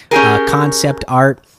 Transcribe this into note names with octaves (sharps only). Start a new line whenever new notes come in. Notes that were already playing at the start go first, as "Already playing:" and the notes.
C#4 G4 G#4 A#4